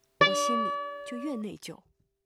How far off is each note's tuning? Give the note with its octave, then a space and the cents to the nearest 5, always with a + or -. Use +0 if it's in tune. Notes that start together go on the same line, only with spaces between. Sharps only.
D5 -40